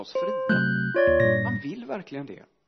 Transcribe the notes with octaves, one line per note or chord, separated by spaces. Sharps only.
C5
C3 F#3 A3 F#6 G6
F4 C#5 D5
D#2
G2 A#2 A#6